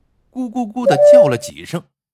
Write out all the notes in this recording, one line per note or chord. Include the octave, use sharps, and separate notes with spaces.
C#5
F#5
D5